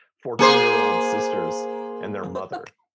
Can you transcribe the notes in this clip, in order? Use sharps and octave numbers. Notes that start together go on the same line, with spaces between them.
A#3 G#4 C5